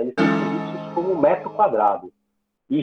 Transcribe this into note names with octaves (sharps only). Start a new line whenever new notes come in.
G#2 D#3 G#3 C#4 A4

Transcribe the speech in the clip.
eles têm que ser vistos como metro quadrado. E,